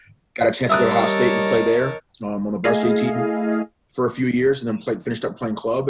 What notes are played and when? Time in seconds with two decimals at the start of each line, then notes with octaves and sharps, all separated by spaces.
0.69 G3 A#4 C#5 D#5 E5 A5 D#6 F#6
2.64 A3 E4 G#4 D#5 F5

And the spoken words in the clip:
got a chance to go to Ohio State and play there um, on the varsity team for a few years, and then played, finished up playing club.